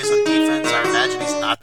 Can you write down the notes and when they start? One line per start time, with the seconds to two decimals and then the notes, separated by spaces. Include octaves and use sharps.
0.03 G#4
0.26 D#4
0.64 A#2
0.84 F#4
1.21 D4